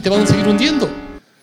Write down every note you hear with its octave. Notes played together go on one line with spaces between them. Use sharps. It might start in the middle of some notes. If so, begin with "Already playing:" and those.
F#3 G#3 C#4 D4